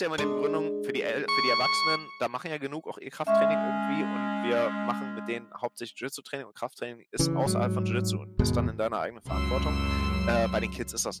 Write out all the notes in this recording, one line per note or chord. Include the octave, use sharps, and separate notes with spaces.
G#3 D4
C#6
G#3 C#4 E5 C#6
C#3 E3
G#2 F#3
D#2 G#2 B2 G#3
C#2 F#2 F#3 C6 E6